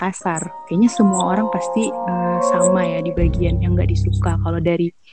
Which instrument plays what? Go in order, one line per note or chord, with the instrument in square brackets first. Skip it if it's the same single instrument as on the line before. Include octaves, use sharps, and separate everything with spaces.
[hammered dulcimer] D#5
A#5
F4
B5
F3
A#5
G#5
A#3
C5
C#5
F#3
E4
[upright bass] C2 G2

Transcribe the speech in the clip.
kasar. Kayaknya semua orang pasti uh, sama ya di bagian yang nggak disuka. Kalau dari